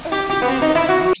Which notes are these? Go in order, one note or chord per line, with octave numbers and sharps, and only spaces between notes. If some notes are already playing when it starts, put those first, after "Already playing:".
G4
G4
B3
C4
D#4
E4
F#4